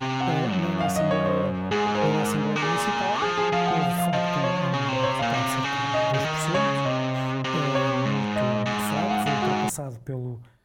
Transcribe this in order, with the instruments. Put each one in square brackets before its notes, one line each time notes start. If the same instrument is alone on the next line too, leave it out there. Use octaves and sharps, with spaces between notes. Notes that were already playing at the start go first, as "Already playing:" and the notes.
Already playing: [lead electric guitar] C3
[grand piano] F#5
[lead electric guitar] F#2
[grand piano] F5
D#5
C#5
C5
[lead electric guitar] G#2 [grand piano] G#4
[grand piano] G#4
C5
A#4
[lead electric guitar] C3
[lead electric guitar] A#2 [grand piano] G#4
[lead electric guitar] F3 [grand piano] G#4
[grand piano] G#4
[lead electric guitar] F3 [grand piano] F5
[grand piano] F#5
F5
F5
[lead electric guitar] F3 [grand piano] D#5
[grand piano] D#5
C#5
[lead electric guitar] C#3
[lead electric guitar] C3 [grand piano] C5
[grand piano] C#5
[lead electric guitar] A#2 [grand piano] F5
[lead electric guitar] C3
C#3
[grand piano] D#5
[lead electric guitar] C#3
D#3
[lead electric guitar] C#3 [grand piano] C#5
[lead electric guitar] C3 [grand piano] D#5
[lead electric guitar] C3
[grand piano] C#5
[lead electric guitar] G#2
[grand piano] D#5
[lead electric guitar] G#2
[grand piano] F5
F#5
[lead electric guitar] G#2 [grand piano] F5
[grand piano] F#4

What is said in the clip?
uh, nem na Assembleia, nem na Assembleia Municipal. Houve, de facto, um, é um, é um resultado de cerca de 2%, uh, muito, muito fraco, foi ultrapassado pelo,